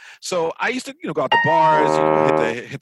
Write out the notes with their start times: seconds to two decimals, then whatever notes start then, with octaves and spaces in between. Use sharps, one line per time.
1.32 A#5
1.73 D#2